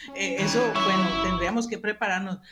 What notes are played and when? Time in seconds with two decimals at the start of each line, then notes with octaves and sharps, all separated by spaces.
0.08 C#4
0.37 D#3 E3 B3
0.76 F#3 E4 E5 C#6
1.12 G1